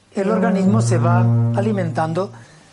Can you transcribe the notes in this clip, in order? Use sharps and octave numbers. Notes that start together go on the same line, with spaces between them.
F#3
A#2